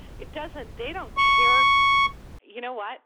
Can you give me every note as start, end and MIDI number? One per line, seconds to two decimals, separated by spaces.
1.17 2.06 85